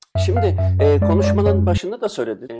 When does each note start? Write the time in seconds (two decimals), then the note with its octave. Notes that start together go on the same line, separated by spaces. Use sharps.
0.15 F#2 E5
0.36 F5
0.58 F#2 E5
0.80 D#5
1.02 G#3 D5
1.19 C#5
1.24 D5
1.46 F#2 C#5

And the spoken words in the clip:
Şimdi e, konuşmanın başında da söyledin.